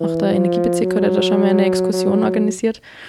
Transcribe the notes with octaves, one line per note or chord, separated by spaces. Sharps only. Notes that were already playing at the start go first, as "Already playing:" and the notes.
Already playing: E3
F3
F#3
F#3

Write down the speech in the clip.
Auch der Energiebezirk hat ja da schon mal eine Exkursion organisiert.